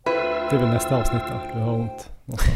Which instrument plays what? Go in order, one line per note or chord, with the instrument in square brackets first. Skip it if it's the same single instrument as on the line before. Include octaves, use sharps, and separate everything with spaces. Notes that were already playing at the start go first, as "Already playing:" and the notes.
[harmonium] D2 C5 G5 [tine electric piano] E4 [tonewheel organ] F4 E6 [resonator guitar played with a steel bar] B4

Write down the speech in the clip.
Det är väl nästa avsnitt då, du har ont